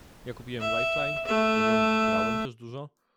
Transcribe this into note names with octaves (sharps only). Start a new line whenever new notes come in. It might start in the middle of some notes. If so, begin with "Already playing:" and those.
E5
A3 E5